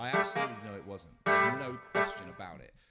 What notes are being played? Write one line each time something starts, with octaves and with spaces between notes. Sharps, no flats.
G3 A3
G#3 A#3
G3 A3
G3 A3